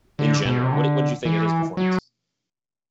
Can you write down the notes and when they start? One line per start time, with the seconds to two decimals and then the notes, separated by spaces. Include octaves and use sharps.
0.19 D3
0.45 B2
0.63 C3
0.72 D3
1.25 E3
1.77 F#3